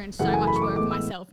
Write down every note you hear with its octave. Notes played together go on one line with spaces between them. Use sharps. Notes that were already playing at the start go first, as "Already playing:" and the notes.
F#2 C#3 E3 A3 F#5
G#5
B5
C#6
D6
A2 E3 G#3 B3 D6
E6